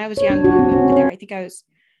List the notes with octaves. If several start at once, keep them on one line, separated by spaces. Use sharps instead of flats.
C#5
D4
F#4
C4
C#4
C#5